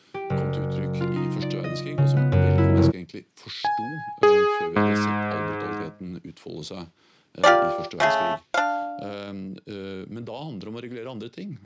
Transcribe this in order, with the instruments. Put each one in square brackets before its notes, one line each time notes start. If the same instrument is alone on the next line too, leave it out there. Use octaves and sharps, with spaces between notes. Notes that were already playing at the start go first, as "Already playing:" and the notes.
[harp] G4
F#1
F4
D#4
D5
D#5
C#3
B3
F#2
E4
F1
[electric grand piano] G#5
G#4
G#2
[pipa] F4 G4 A#4 D5
C#3 A3 G#4
D4 F5